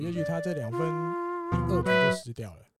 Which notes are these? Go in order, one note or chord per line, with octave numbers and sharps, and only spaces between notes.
D5
F4
D#2 B2 F3
F#3 B4 E5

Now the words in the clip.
也许他这两分第二局就失掉了，